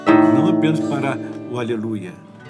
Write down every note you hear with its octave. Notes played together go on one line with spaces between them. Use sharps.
A2 D#3 E5